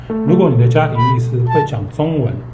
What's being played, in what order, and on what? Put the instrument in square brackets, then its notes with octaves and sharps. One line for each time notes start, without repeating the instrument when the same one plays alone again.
[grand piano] A3
A3
A3
[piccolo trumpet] B5
A5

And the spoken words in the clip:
如果你的家庭医师会讲中文，